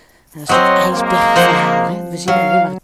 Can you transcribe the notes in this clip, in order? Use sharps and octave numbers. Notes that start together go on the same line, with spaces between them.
F#3 C4 C#5 D#5 F#5
G#3 A#3
F3 C5 F#5
F#3 F5